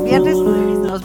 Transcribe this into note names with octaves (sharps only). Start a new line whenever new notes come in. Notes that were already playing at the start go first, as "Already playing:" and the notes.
Already playing: F#3 D4
F#3
G#3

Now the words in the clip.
viernes, nos